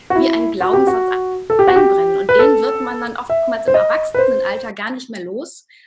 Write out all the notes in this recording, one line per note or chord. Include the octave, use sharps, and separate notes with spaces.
F#4
E4
F#4
G4
F#4
A4
G4
F#4
G4
B4
A4
E5
C5
D#5
B4
C5